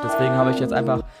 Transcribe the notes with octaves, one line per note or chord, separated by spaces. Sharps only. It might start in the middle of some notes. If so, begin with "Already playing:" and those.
Already playing: D4
E4 A#4 E5 G5
C4
F4 A#4
A3
E4 A#4